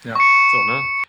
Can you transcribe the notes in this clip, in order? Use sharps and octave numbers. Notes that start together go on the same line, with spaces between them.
C#6 C#7